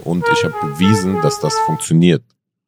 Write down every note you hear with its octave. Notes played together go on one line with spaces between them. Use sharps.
A#4
G#4
A4
G#4
A4